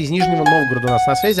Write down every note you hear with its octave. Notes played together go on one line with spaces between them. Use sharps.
F#4
G#5
F#5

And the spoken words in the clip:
из Нижнего Новгорода у нас на связи.